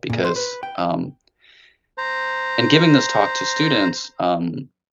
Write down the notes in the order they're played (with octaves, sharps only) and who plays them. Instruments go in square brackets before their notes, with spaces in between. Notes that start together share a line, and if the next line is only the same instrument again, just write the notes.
[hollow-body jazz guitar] A#2
C5
B4
G5
[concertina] C5 A#5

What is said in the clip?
Because in giving this talk to students um,